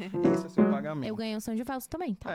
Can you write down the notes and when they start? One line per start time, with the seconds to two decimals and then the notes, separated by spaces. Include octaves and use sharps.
0.14 F3
0.24 E3 F#3
0.58 F#3 G#3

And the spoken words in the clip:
Esse é seu pagamento. Eu ganhei um som de falso também, tá?